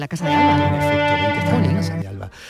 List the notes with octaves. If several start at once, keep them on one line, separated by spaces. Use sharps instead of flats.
F#2 D3 D4
D4
G2 E3